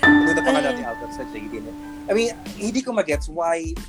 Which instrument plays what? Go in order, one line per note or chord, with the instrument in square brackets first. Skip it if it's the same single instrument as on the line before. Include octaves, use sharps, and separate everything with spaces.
[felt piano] D4 A6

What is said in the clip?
Inuna pa Mm. natin Aldab sa JD. Eh. I mean, hindi ko magets why